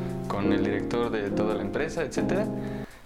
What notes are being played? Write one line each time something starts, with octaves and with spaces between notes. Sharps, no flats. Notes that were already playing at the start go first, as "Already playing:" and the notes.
Already playing: C3 F#3 C4 F4
G#2 D#3 A#3 C#4 F4
G#2 F3 C4 F4
C2 C3 D#3 G#3 C4